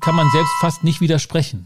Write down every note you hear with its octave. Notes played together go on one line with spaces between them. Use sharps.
B5 C6 E6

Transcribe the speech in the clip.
Kann man selbst fast nicht widersprechen.